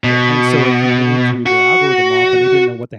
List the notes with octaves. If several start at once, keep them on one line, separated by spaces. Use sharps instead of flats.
B2
F#4